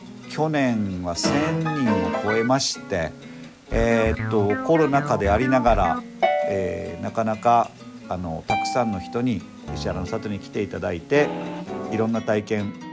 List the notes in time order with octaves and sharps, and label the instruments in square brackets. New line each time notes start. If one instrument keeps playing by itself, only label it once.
[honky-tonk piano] F2 G#2 D3 D#3 D4 E4
B4
G#5 D#6 A6
A3 D4 A#4 C5
C5 E5 G5
D6 F#6 B6 C#7
[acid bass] F1
A#3
D#2
A2
C4
D#4
D3
D#2
D4
E1
B3
[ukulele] D5 E5 F#5
[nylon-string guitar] G5
D2
[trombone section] E2 G#4 [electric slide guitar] F3 D4 D#4
[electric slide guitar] G2 [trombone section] C3 A3 F#4